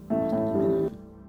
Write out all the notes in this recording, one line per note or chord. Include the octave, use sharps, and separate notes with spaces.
A1 A3
A2
A1 G3